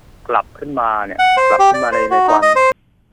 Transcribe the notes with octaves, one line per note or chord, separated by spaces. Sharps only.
F#5
C5
G4
D5
C5
F#4
D#4
D#5
C5